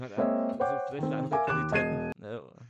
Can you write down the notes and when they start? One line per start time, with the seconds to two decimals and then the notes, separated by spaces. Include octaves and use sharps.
0.17 G#3 A#3 C4 C#5 D#5 E5
0.60 C5 C#5 F#5 G5 D6
0.98 D#3 C4
1.31 A#4 E5 F5 G#5 D6
1.47 D#2 D6 F#6 E7
1.71 E1 D#5 G#6 C7 D#7